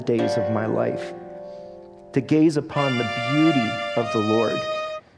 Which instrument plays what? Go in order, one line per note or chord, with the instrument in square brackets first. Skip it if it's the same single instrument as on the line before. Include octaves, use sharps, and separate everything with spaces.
[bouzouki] F3 G3 F#4
[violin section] D5 F5 D6
D#5